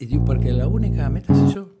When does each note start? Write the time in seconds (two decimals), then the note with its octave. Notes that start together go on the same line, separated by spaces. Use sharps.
0.13 A#1
1.29 G2 C#3